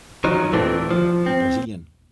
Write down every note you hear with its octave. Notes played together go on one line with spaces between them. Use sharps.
D#3 F3 F#3 D#4
D#2 A#2 E3 A3 C4 D4
F3
C4